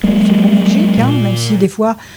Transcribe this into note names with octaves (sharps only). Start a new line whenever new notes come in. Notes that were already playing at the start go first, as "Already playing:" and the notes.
F#3 G#3 A#3
A#2